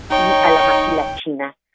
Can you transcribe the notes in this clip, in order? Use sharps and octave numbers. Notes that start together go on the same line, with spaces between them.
D#4 C#5 G5